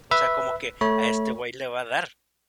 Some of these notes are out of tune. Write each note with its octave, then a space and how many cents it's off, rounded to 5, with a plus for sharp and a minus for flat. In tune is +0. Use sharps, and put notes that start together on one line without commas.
B4 +0 E5 -5
A3 +0 C#5 +0 B5 -35